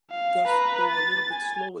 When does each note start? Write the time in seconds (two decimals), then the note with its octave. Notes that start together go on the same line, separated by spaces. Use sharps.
0.11 F5
0.46 B4 A#5
0.87 A6
1.31 G#5